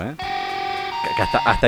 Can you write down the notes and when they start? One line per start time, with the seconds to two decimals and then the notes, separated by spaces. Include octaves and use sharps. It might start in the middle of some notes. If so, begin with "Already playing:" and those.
0.19 F#4 G4
0.92 C#3 A#5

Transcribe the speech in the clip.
¿eh? Que, hasta, hasta